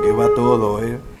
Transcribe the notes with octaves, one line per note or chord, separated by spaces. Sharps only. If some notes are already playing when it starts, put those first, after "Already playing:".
Already playing: G#4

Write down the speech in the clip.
que va todo, ¿eh?